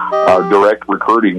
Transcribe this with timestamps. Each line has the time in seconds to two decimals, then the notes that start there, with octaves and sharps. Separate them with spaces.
0.12 G4 D#5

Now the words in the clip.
uh, direct recruiting.